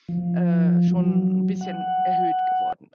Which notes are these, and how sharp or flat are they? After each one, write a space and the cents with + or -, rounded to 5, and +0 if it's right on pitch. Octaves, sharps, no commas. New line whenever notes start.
F3 +0
F#3 +15
F#5 +5